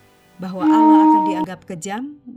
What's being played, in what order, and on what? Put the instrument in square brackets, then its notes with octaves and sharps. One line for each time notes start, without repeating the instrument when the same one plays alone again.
[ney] D#4